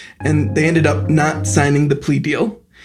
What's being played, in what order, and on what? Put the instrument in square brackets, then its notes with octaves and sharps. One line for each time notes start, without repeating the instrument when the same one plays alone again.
[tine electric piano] G2 G#5
C4
F3
D#4
G2
C4
F3
D#4
G2
C4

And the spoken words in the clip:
and they ended up not signing the plea deal